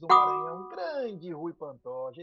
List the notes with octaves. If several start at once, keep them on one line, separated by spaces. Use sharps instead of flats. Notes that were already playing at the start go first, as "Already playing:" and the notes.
F#4 F#5 B5 D6 D#6